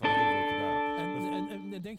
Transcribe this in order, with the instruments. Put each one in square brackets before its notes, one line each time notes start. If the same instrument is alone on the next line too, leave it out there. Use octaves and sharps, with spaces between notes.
[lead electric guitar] D4 A4